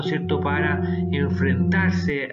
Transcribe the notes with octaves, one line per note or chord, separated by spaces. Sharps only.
F3 F#4
F#2
F#4
F#2
F4
F#2
F3
F#2
F#2
F#2
F3
F#2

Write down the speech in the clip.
es cierto?, para enfrentarse